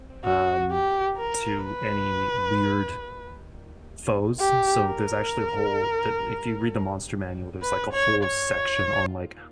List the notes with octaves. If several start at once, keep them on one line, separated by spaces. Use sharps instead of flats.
F#4
G4
A#4
B4
G4
A#4
B4
C#5
C#5